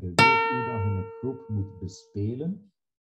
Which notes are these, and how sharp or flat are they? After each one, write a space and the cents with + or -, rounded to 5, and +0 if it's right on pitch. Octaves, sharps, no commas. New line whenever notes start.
A#4 -40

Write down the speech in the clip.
je weet hoe dat je een groep moet bespelen,